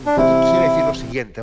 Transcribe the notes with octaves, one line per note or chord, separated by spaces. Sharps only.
D4
C3 E3 G3 C4 E4